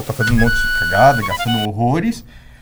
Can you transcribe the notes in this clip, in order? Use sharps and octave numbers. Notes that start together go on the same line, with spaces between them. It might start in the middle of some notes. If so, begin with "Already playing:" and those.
F#6
G#6
F#6
C#6
B5
F5
F#5